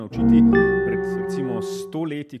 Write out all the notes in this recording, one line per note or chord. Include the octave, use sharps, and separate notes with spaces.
C2 A#3
F#3 G4 A6